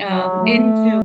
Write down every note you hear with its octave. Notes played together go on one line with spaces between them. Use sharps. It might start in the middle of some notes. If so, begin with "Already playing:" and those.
F#3
A3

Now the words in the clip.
um, into